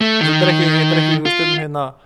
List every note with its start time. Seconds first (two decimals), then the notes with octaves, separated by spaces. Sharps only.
0.01 A3
0.21 D#3
1.26 F4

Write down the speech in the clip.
þú veist, þetta er ekki, þetta er ekki, þú veist, um hérna,